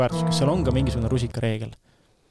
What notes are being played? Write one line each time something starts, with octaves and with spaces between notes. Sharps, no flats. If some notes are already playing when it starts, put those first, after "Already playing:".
E3 A#3
D2 G#2